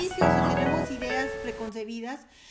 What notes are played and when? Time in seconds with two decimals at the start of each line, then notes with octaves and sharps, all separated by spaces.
0.11 F#5
0.21 E2 B2 F#3 C#4 E4 C#5 E5
0.57 C#5
0.66 B4 D#5
1.02 D#5
1.10 A4 C#5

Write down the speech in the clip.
prejuicios o ¿no? tenemos ideas preconcebidas